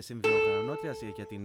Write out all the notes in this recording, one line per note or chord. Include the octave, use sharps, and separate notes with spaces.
A4